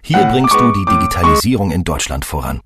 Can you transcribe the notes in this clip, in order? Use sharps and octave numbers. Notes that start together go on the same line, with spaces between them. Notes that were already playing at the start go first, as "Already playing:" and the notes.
A2 F#5
D6
G#3 B3 C#6
A2 D6
G#3 C#6